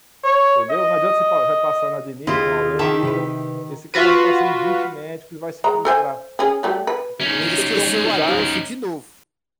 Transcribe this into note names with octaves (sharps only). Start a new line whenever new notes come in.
C#5
D#5
D#2 B3 E4 F4 G4 G#4 D#5
D#3 G4 E5 A5
C3 E4 B4
F4 F#4 B4
G#3 A#5
A4 C5 G#5
C#4 G#4
F#3 G3 A3
B4
C#4 D#4